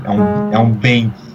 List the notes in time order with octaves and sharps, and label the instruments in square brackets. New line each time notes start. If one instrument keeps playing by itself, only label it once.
[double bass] G#3